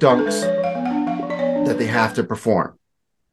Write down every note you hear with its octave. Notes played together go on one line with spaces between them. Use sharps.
D4 B4
A4
G#3 B4
F3 C#5
F3
F5
B3
F#5
D4
F3 F5
F3
D5
B3 C#5
D4
F#3 B4
F#3
B4
A3